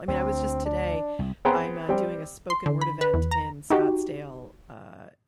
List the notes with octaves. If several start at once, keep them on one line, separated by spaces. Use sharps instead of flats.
D2 C4
D4
C2
B3 C4 G#4 G5 A#5 C6
G3 C4 G5
C6
D3
B5
B4
E2
A#5
D#4 F#4 G4